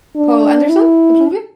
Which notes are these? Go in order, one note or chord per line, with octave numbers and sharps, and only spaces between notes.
D4
E4